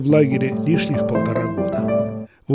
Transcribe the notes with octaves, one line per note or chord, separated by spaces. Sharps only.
A2
G3
A2
G3
A2 D5
E3 C5
E3 C5
G3 D5
E5
A2
D5
A2